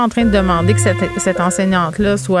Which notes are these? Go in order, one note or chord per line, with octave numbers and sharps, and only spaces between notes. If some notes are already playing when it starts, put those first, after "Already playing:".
B1 F4 C5
G#2 C#4
A#1
C5 D5
C#3
C3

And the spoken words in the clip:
en train de demander que cette, enseignante-là soit